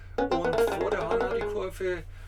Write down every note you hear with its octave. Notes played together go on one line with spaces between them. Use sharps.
B3 C#4
C4
B3
A3
A#3
G#3
G3
F#3
G3
A3
A#3
B3
A#3
G#3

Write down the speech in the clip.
und vor der Haarnadelkurve